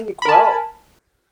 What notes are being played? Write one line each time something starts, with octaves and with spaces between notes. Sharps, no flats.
A#4 G#5 A5 B5